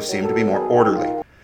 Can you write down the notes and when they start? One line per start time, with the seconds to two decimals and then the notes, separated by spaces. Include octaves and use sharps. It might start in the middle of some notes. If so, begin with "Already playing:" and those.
Already playing: D#3
0.08 F#3
0.23 B3 A4
0.39 F#3
0.54 D#3 G#4
0.69 D#3 G4
0.85 D#3
0.94 F4
1.00 D#3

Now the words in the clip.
seemed to be more orderly.